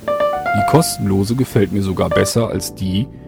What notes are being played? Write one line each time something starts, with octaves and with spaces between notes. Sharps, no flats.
D5
D5
F#5
F5
F5
D5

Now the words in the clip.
Die kostenlose gefällt mir sogar besser als die,